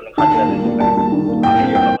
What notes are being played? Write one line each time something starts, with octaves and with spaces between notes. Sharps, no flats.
D#3 A5
A#3
G3
G3
G3 A5
G3
D#3
A#3
A2 G5
C4
G3 G5